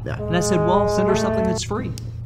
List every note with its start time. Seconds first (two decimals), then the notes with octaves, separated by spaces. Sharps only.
0.20 G#3
1.07 A3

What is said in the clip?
Yeah. And I said, well, send her something that's free.